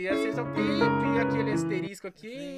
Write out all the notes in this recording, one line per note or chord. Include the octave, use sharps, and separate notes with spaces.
C#4 E4
C#3
C#4
G#3 D#4
C#4
C#3 A#4
C#4
B4
C#3
E3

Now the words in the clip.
Ia ser só pi. pipe, aquele asterisco aqui, Sim.